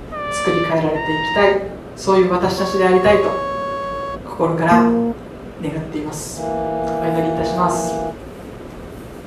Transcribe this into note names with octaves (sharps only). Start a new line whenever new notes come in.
D5
A#5
C#5
A#3
E3 A#3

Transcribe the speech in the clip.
作り変えられていきたい。そういう私たちでありたいと。心から願っています。お祈りいたします。